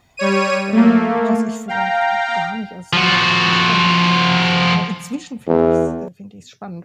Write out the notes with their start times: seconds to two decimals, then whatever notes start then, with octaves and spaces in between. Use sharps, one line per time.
0.17 G3 C#5 D#7
0.73 A3 A#3
1.68 F5 G5 A#5
2.93 F3 F#4
5.47 E2